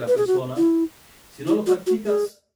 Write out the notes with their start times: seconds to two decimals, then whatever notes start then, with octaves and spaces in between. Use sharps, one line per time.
0.08 B4
0.17 G#4
0.27 F#4
0.57 E4
1.47 E4
1.67 F#4
1.87 F#4
2.06 G#4